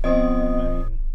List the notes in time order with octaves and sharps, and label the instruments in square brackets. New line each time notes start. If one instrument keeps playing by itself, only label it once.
[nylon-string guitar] F3 C4 [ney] B3 [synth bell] D#5 D#6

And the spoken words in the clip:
But I mean,